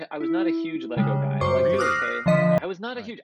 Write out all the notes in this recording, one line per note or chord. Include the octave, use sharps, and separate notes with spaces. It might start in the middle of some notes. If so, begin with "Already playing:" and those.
E4
C#3 G3 G#3
F#2 C5 C#6 D6
D6 D#6 F6 F#6 A#6 C7
D3 F3 D#5 B6